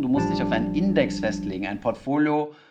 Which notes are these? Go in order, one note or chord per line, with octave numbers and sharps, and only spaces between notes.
A1 F3 G3 D4 A5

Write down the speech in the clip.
Du musst dich auf einen Index festlegen, ein Portfolio,